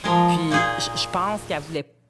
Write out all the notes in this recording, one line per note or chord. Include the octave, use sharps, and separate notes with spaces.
F3 G#3 F4 A#4
A#2 A#3 D#4 G#4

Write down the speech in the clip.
Puis, je pense qu'elle voulait